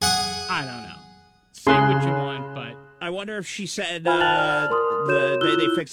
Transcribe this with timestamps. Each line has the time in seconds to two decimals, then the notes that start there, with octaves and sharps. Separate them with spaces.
0.02 G#4 F#5 G#5 D#6
1.67 C#3 G#4 C6 F#6
4.05 F4 C5 F5 G#5 B5 F6
4.21 A5 F#6 A6 F7 F#7
4.36 D5 F6
4.70 A#4 C6 D#6
5.08 F#4 C#5 G6 E7
5.41 E4 F4 E6 F#6 G7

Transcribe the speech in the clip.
I don't know. Say what you want, but I wonder if she said uh, the day they fix